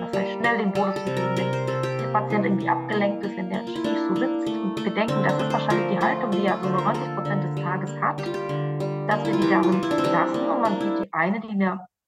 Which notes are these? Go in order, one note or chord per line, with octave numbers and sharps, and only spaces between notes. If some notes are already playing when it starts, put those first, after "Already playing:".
Already playing: A#3 A4
G3
G3
G3 A4
A4
C3
A#4
C3 A#4
C5
C3 A4
G4
A#3
E3
E3
A#3
A#3
A#3
F4
E4
A#3 D4
A#3
A3
A3
D3 C4
D4
A3
C5
F3 A#4
A3 F4
A3 F4
F4
D3 C5
A#4
A#3 A4
D3
G3
A#3
G3 G4
F4
G4
D3
G3
A#3
E4
F4
E3 G4
F4
E3
E4
D4
C4
G3 D4
A#3
A#3 D4
E4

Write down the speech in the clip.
Das heißt, schnell den Bonus zu geben, wenn der Patient irgendwie abgelenkt ist, wenn der schief so sitzt und bedenken, das ist wahrscheinlich die Haltung, die er so 90 Prozent des Tages hat, dass wir die darin lassen und man sieht die eine, die eine